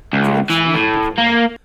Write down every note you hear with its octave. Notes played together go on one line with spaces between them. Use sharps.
C#2
E3
A2
A#3